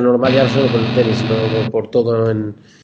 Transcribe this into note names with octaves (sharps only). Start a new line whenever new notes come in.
B2 A3